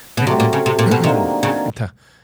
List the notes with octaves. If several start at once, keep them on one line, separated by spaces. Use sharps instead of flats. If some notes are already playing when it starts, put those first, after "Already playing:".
B2
C3 F#3 A3 C4
A#2
C#3
C3
A#2
B2
C3 D#3 F#3 A#3 D4
C#3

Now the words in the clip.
tengan... esta,